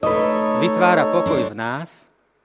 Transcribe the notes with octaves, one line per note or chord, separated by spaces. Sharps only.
A3 D#4 A4 B4 C#5 D#5
C4 D4